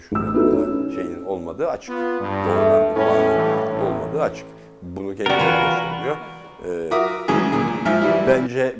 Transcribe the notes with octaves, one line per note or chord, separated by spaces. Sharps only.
A1 E6
B3 D#4 E4 F#4 A4
C#4
B3 F4
G2
A3
A2 G#3 C#4 B4
G2 E3
A1
G3 B3 F#4 A#4
E3 F4 B4
F#4 A#4 E5 D6 D#6
D2 G#2 E3 F#3 C#4 G#4
A#2 G#4
G#2 F3 E5 G#5 F6
E3 G3 E4